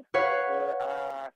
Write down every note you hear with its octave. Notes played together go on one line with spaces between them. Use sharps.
B4 C#5 F5 F#5